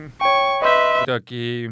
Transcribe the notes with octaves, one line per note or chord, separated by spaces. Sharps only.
C#5 G5 C#6
B4 D#5 E5 C6 G6